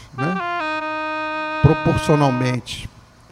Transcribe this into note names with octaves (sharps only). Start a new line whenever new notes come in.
G4
G4
F4
D#4
D#4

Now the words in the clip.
né? Proporcionalmente